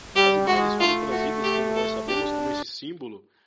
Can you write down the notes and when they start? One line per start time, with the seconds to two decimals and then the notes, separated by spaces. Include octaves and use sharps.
0.16 G3 G4
0.47 G#3 F#4
0.80 A3 F4
1.11 F#4
1.43 G4
1.76 A4
2.07 D4 G4